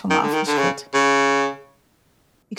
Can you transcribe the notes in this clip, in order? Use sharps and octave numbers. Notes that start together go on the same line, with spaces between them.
D#3
D3
D#3
D3
C#3
C#3